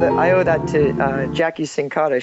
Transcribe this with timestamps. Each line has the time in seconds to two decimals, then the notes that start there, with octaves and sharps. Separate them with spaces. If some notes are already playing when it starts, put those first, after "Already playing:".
Already playing: C2 C3 G#4 G#5
0.10 F3 A#4 A#5
0.28 C3
0.45 D2
0.63 F3
0.80 D#2
0.97 F3
1.15 D3